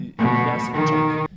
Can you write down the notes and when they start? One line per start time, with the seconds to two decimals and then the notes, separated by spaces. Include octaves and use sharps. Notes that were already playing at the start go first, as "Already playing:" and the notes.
0.19 B2
0.74 D#3